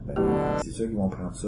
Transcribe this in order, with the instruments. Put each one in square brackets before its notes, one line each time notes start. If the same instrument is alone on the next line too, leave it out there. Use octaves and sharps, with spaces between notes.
[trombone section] B2 D3 [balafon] F#3 A3 E4 G4